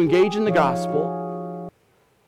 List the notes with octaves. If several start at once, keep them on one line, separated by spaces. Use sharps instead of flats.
G4 G#4
F3 D#4 C#5 F5
F#4 G#4